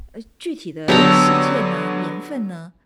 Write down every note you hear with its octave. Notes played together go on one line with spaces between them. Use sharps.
D3 F#3 B3 G4 A4 A#5